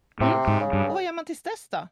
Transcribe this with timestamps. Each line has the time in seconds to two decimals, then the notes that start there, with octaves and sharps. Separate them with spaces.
0.20 A2 C3
0.47 G#2
0.60 C#3
0.73 G2